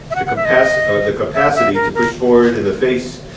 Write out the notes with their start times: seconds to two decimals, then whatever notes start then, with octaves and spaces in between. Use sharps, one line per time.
0.11 E5
0.15 F#5
0.26 F#5
0.36 E5
0.45 D#5
1.34 E5
1.55 E5
1.74 A#4
1.95 A#4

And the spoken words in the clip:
the, capac uh, the capacity to push forward in the face